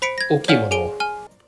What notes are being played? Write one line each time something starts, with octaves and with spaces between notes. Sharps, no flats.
C5 B5 B6 C#7 D7
G#6 A#6
C#5 D5 F5 F#5 G#5 F6
G#4 G#5 D7 G7
G#5 F6 G7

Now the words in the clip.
大きいものを